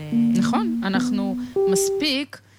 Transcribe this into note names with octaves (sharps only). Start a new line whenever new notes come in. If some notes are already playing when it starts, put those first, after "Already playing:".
A#3
B3
G4